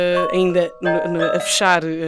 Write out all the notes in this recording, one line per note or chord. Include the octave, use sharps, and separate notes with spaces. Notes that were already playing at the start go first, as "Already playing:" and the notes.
C5 D#5 C#6
B4
A4 C#5 D#5 G5 A#5
A4 D5 D#5 D#6 E6
F5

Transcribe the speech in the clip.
ainda a fechar uh,